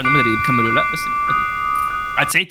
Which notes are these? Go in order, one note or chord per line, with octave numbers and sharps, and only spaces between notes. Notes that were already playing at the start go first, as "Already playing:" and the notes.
D6 F#6 C7 D7
D6 F#6
D#6 F#6
D#6 F#6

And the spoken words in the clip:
إنه ما أدري بيكملوا لا بس ما أدري. عاد سعيد